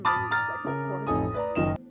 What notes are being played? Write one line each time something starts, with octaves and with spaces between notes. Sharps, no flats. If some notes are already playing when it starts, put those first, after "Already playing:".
A5 B5 D6 D#6 F6 A6
A#5 F6 A6
C#3 A#4
A1 F2 D#4 A4 G#5 D#6
B4 D5 A#5
F#1 F#2 D#3 D#5 E7